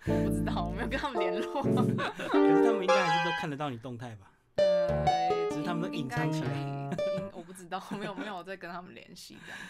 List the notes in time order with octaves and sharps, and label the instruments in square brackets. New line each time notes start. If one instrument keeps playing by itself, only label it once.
[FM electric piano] G#1 E3 A3 D4
F4 A4 D#5
A#2 C#3 F#3 G#3 A3
[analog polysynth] D4 G4 A#4
C5 G#5 D6 E6 F6
G#5 B5 G6
[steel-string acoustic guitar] D5
D2
F#5
G#4
D4
D#3
C#3
D5
G2